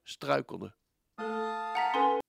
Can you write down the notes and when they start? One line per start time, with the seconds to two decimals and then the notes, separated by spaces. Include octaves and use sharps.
1.18 A3 A4 F5 A5 D#6
1.75 F#5 A#5 B6
1.94 C#4 A4 B4 G#5 C6